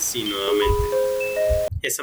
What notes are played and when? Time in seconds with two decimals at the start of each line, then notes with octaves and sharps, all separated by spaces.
0.26 G7
0.48 G#4
0.62 B5
0.92 C5
1.20 E7
1.36 D#5